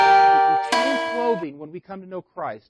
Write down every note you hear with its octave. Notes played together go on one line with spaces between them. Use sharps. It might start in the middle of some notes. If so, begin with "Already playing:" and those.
Already playing: G4 A#4 D5
E4